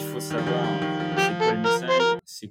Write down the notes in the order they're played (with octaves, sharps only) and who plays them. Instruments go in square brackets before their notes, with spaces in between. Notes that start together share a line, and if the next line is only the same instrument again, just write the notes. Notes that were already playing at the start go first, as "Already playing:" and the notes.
Already playing: [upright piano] D#3 G3
D#3
F3
D#3 G3
F3
D#3
F3
D#3
[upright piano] F3 [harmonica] G4
[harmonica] A4
A#4
C5
A#4